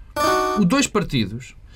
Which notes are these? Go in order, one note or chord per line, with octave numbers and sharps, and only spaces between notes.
D4 D#4 F#4 D5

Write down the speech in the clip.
os dois partidos